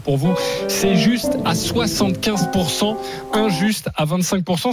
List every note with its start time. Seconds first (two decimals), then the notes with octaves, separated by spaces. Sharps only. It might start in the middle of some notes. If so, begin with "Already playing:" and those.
0.25 C#4 B4
0.41 G5
0.57 G3
0.80 G3 A3 A#3
1.24 B3 C4 D4
1.38 A#2 D#3 F#3 A3
1.63 F#2 A#2 E3 F3
1.77 A1 D#2 E3
1.94 G#2 C3
2.32 C4 F#4 D#5 F#5
2.59 G#4 G5
2.90 G4
3.30 C4 E4 G5 A5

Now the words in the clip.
Pour vous, c'est juste à 75%, injuste à 25%.